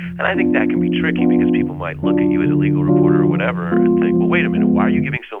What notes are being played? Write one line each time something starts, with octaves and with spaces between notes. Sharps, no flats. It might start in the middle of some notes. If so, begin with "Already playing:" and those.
Already playing: F3
B3 D4 F4
F3
B3 D4 F4
D3
F#3 D4 F4
D3
F#3 D4 F4
F3
G#3 B3 F4
F3
G#3 B3 F4
D3